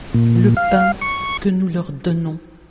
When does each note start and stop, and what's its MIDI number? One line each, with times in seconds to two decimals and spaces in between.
0.14 0.54 46
0.57 0.92 77
1.01 1.37 85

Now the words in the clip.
le pain que nous leur donnons,